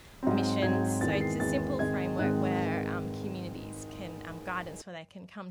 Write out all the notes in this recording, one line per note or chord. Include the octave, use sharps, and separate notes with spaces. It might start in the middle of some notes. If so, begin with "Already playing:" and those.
G#2 F#3 C4
G#2 F#3 C4 G#6
E2 D#3 G#3 C4 A6
C7
E2 D#3 G#3 C4 A6
G#2 D#3 G#3 C4 G#6
G#2 D#3 G#3 C4 F#6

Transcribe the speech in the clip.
emissions. So it's a simple framework where um, communities can um, guidance where they can come